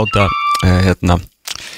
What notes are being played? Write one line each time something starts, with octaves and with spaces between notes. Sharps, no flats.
F7
E6
C#6
D6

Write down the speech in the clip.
láta eh, hérna,